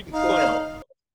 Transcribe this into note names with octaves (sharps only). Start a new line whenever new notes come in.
D#4 F5